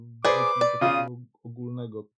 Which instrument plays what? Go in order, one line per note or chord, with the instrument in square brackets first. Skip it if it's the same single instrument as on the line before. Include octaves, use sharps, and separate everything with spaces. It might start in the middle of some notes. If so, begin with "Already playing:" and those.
[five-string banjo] G#4 D5 [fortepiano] B4 C5 [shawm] D6
[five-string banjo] D5
[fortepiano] C#3 F4 [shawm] D#6